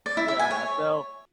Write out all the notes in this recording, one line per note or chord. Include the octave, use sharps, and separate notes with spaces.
D5
E4
E5
G#5
C#5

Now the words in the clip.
Yeah, so